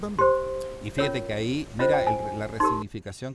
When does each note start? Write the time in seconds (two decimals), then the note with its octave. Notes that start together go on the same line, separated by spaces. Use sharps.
0.19 G4 C5 C6
0.98 C#4 F4 A#4 C#5
1.79 C#4 F4 C5 D#5
1.94 G5
2.07 G#5
2.60 D#4 G4 A#4 C6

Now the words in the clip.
también. y fíjate que ahí, mira el- la resignificación